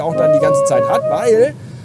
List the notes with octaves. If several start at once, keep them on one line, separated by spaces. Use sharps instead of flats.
F2 D#3 G#3 C4 D#5
C3 F3 C4 D#4 C#5
C#3 F#3 A#3 C#5
A#2 F3 G#3 D#4 D#5
C3 F3 C4 D#4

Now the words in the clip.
auch dann die ganze Zeit hat, weil